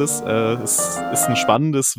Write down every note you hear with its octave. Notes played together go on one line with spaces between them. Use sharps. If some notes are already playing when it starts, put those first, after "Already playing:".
Already playing: A#3
D3
C4
D#3
G#3
F2 D5
C4 F5
D#3 F5
D#5
C4 F5